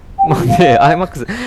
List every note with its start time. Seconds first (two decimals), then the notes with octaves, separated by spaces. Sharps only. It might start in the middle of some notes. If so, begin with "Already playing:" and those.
0.18 G5
0.28 G4
0.39 F4
0.49 F5
0.59 F5